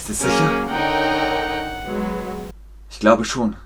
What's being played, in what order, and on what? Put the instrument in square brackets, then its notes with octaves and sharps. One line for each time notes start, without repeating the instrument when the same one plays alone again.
[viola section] F#3 A#3 [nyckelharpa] C#4 A#4 [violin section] G#4
[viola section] D3 D#4 G5 [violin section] A#4 C#5 [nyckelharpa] F#5
[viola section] F#3 G#3 [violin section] B3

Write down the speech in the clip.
Ist es sicher? Ich glaube schon.